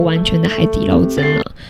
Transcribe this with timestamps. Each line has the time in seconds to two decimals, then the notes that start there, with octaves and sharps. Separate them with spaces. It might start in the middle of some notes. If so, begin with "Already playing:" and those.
Already playing: A3
0.16 A3
0.51 A3
0.88 C3
1.18 A6
1.23 A3 C7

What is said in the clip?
完全的海底捞针了。